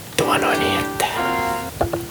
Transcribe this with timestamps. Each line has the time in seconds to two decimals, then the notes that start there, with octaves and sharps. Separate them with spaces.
0.20 A2 D4 G4
1.16 A#3 C4 F4 F#4 F5